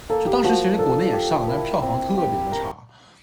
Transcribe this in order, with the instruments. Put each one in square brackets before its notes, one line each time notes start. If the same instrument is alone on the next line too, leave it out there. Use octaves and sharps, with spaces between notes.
[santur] A#3 [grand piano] A4
[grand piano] G4
[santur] F3 [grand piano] F#4
[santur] D4 [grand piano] A4
[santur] G4
[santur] E4 [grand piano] A#4
[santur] C4
G4
A#4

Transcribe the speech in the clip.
就当时其实国内也上，但是票房特别的差。